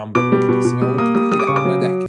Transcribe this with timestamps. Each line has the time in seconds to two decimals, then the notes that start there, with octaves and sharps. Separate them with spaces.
0.15 B2 D6
0.32 G3
0.49 B2
0.65 B2
0.81 G3 D#6
0.98 A#3 D#6
1.15 G3 D#6
1.31 G3 D#6
1.39 D6
1.47 C#3 C#6
1.56 D6
1.65 F#3
1.82 F#3